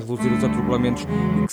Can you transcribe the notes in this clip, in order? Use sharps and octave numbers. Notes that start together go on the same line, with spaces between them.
D2 D3 G3 A3
E2 C#3 F#3 G#3